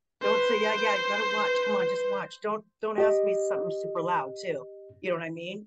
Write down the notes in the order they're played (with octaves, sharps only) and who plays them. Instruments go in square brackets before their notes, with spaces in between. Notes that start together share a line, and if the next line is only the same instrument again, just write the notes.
[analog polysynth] B4 [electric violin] C5
[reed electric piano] G4 D#5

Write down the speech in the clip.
"Don't say, yeah, yeah, you gotta watch. Come on, just watch. Don't don't ask me something super loud too. You know what I mean?